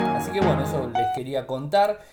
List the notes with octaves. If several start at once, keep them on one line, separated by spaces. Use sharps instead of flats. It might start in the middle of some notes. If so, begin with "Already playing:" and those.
Already playing: F#2 D#3 F#3 A#3 G#5
F2 D#3 G#3
F#5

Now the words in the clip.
Así que bueno, eso les quería contar.